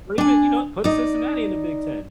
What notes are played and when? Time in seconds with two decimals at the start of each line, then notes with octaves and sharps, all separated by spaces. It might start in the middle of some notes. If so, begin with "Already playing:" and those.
0.18 D4 G#5
0.84 D#4 D5